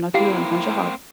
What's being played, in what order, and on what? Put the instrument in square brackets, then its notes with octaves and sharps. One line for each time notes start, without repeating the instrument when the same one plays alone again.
[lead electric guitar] A#3 C4 [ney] E4 [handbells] G4 F5 C7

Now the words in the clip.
naturen kanskje har,